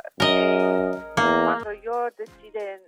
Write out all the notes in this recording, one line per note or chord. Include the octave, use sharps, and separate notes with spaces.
F#2 A#4 D#5
E2 A#3